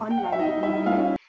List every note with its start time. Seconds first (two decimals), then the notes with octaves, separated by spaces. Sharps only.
0.11 G5
0.18 F#5
0.25 F5
0.32 E5
0.39 B2 D#4 D#5
0.57 G3
0.63 E4 E5
0.75 G3
0.86 F4 F5
0.92 C#4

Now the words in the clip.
online begegnet,